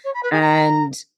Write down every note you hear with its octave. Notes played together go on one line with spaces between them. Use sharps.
C#5
B5
B4
G#4
A#5